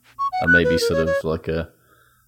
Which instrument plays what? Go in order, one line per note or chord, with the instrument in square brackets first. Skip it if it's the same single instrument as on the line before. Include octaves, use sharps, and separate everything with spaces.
[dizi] C#6
F#5
F#6
B4
A#4
C#5
C#5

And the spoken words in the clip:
and maybe sort of like a,